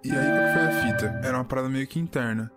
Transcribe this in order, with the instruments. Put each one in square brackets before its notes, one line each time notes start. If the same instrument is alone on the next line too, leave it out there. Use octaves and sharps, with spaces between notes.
[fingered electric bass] D#3 A#3 [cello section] E4 D5 [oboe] G5
[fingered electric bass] F2 G#2 B2